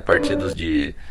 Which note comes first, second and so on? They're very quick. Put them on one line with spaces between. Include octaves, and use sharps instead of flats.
B4 C#4 D4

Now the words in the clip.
Partidos de,